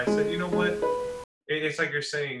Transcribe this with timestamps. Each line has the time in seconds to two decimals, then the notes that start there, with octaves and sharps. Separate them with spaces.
0.07 G#3
0.53 G#3
0.82 B4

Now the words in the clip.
I said, you know what? It, it's like you're saying.